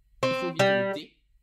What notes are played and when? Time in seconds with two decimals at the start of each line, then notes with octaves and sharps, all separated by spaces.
0.23 C4
0.59 G3